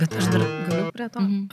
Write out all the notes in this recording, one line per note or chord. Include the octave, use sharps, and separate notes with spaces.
A2
G#2
A#2
A2
D#3
E3